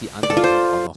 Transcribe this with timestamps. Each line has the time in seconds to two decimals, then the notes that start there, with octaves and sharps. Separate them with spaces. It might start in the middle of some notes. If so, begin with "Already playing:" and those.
0.23 D5
0.30 A4
0.37 F4
0.44 C5